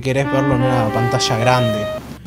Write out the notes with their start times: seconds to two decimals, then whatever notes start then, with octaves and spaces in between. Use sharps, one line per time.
0.23 D4
0.59 C4
0.91 G4
1.40 D#5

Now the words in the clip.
querés verlo en una pantalla grande.